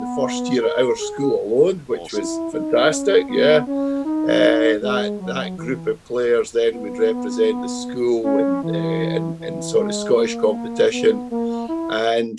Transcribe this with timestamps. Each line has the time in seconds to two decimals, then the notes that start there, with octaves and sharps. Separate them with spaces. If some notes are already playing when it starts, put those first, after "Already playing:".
Already playing: B3
0.62 A#4
1.00 G#4
2.14 E4
2.52 D#4
2.91 C#4
3.29 B3
3.67 C#4
4.05 D#4
4.82 G#3
5.19 F#3
5.58 E3
6.72 B3
8.25 C#4
8.63 E3
9.40 E3
9.78 G#3
10.16 A#3
10.92 B3
11.30 A#3
11.69 E4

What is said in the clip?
the first year at our school alone, which awesome. was fantastic. Yeah. Uh, that that group of players then would represent the school and uh, in, in sort of Scottish competition. And